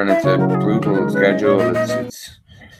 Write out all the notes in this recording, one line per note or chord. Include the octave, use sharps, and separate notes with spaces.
E4 E5
C#3 C#5
F#3 A#4
A#4
C#4 G#4
D#3 F#4
D#3 G#4
B4
G#3 A#4
C#4 B4
E4 D#5
A#2 C#5
A#3 D#5
C#4 D#5
B3 D#5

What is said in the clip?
And it's a brutal schedule. It's it's